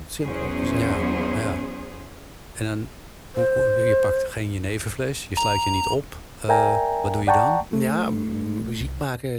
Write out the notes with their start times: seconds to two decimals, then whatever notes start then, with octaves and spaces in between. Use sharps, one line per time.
0.22 E2 F#3 C#4 G#4 C5
3.36 C5
5.37 A#5
6.49 A#4 D5 E5 G5 G#5 A#5
7.27 D5 F#5 G5 A5 A#5 C#6
7.73 A3
8.81 C2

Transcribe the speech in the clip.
het simpel te zeggen. Ja, ja. En dan, hoe, hoe- je pakt geen jeneverfles, je sluit je niet op. Eh, wat doe je dan? Ja, muziek maken,